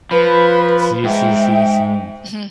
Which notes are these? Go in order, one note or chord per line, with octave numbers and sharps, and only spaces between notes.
F3 B4 B5
G#2 E5 G5